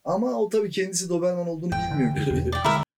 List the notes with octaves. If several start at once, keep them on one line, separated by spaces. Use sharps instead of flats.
F1 E2 G#2 G5
D3 E3
E2 B2
D5 G5
D3 G#3 E4 A#4 E5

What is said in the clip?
Ama o tabii kendisi Doberman olduğunu bilmiyor köpeğin.